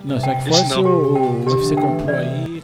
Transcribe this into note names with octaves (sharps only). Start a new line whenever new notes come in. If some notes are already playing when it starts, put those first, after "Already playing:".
Already playing: G3
C3
G5
G5
G4
G5
D3 G4
C3 E3
E3 A3 G5
E3 A3
C3 E3 D5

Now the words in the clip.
Não, Strike Force não. o, o UFC comprou aí.